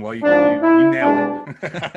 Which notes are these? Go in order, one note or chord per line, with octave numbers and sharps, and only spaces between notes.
G#1 G#2 F3 D4
E4
C2 B2 G#3 D4